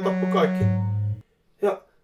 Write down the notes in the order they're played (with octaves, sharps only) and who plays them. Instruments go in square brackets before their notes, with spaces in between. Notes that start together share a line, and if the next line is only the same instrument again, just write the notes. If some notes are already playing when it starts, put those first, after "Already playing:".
[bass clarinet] F#3
[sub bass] G#2